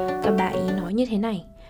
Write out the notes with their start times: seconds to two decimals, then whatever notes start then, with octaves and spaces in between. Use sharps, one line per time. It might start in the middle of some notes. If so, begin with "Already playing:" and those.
Already playing: F#3 F#4
0.08 D4
0.24 A3
0.38 G4
0.53 F#3
0.68 D4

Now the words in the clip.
và bà ý nói như thế này,